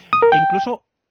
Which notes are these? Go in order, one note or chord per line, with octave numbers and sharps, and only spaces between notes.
D#6
A#4
G5